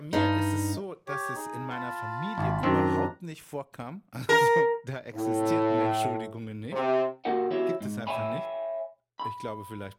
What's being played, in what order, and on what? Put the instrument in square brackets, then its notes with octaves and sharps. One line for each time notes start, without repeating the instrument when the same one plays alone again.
[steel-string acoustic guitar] G2 D#4
[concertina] G4 C#5
D#4 G#4
F4 A5 B5
[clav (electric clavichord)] G#1
[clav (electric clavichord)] F#2 D#3 C4 [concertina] D4 A#5
[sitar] A#4
[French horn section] A2
C3
[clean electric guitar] A#2 A#3 F#4 G4 A#4 F#5
E2 E4 F#4 G4 C#5 E5
G#2
C#5 E5 G5 G#5 B5
B5